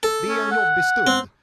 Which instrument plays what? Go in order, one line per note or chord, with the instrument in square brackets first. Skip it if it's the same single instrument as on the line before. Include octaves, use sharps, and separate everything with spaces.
[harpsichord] A4
[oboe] C#4
F#5
[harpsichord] C4